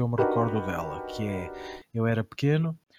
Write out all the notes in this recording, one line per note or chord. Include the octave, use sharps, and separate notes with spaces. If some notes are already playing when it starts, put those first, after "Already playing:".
D4 D#4 F#4 G4 A#4 B4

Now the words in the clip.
eu me recordo dela, que é, eu era pequeno